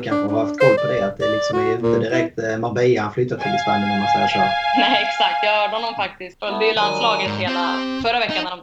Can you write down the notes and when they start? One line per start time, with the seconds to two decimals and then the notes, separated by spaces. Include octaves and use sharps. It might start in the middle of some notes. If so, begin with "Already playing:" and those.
0.11 D4
0.28 D4
0.60 C5
0.77 D5
1.21 D5
1.53 F#4
1.82 A#2
2.12 E4
3.40 F5 G#5
6.48 A3 B3 E4
6.77 D#3 F#3 G3 G#5
7.27 G#2
7.47 C4 G4 C5
8.30 F2 D#4 G#5 A#5